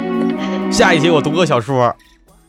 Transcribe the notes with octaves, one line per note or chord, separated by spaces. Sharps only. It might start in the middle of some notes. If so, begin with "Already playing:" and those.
Already playing: F3 A#3 C#4 F#4
G3 C4 D#4 F#4